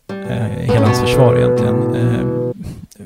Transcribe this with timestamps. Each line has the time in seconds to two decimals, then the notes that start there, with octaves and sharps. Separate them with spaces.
0.09 G3
0.24 B2
0.68 G2 B3
0.77 C#4
0.85 B2 B3
1.12 D3
1.56 A2
2.00 E3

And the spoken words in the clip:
Eh, hela hans försvar egentligen. Eh,